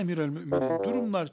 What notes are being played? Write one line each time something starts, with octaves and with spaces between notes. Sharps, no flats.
F2
C3
E3
G2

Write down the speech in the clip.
emir müminin durumlar